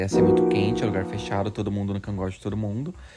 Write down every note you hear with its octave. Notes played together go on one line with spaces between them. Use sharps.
F3 A#3 D#4 F#4 B4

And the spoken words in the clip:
ia ser muito quente, é lugar fechado, todo mundo no cangote de todo mundo.